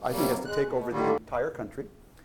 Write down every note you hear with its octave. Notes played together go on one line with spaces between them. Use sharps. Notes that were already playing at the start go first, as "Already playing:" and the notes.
C3 F#3 G3 A#3
G#3 F#6
B2
D3 D#3 G3 A#3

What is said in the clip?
I think has to take over the entire country,